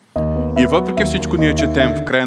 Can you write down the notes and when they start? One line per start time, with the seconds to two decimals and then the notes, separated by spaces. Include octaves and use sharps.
0.16 D#2 D#5
0.36 B3
0.56 B3 E5
0.77 F#3
0.97 D#2 E5
1.18 D#2
1.38 D#2 D#5
1.59 D#3 E5
1.79 D3 E5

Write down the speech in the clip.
И въпреки всичко ние четем в края